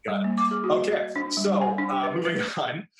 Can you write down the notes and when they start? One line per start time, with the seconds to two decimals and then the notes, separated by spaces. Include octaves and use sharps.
0.08 G3
0.24 A#3
0.38 D6
0.51 G#4
0.64 F#4
0.92 D#5
1.16 D4
1.37 G3
1.61 G#5
1.78 D4
2.03 B4
2.25 B4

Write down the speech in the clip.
Got it. Okay. So, uh, moving on.